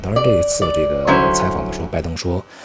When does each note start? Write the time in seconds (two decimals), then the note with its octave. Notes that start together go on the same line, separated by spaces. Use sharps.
0.16 D5
0.62 D5
1.07 D3 F#3 C#4 E4 C5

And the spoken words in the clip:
当然，这一次这个采访的时候，拜登说